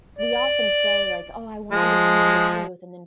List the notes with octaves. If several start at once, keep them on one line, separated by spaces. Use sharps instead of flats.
D5
F3 G#3